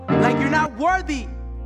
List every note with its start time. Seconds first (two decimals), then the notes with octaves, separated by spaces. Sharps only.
0.08 F#2 D3 G3 A#3 D#4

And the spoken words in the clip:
like you're not worthy.